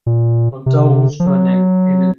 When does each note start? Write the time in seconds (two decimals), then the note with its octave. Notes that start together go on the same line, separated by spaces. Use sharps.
0.06 A#2
0.66 C3
1.20 F3
1.27 F#3